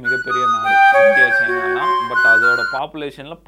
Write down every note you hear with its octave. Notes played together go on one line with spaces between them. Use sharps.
F#6
D#6
G5
C#5
G#6
G6
F#4
C6
F#6
F6